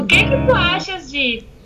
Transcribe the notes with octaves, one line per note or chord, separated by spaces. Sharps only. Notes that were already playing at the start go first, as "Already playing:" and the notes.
D2 A#2 C#3 E3 G#3 C#4 D#4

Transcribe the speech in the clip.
O que que tu achas de